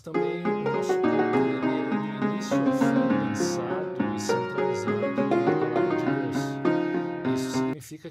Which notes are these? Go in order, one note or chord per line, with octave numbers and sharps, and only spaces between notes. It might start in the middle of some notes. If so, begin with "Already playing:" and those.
F3 G#4
G#3 G#4
A#4
F#3 G#4
F#4
A#2 D#4
G#4
F#4
C3 G#4
C3 D#4
G#3
G#3
C#3 C#4
C4
C#3 A#3
C4
G#2
F3
F#3
G#2
F#3 A#4
F#3 G#4
G#3 G#4
C#4
G#3 C#4
F4
D#3 F#4
F#4
F#3 F4
D#4
C#3
C#3
F3 D#4
F3
C3
C3